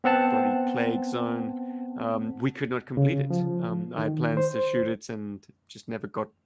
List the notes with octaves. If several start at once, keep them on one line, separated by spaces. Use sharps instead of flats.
B3 C4 F#5 A5
C#3
F3
D#3
C5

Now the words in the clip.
bloody plague zone, um, we could not complete it. Um, I had plans to shoot it and just never got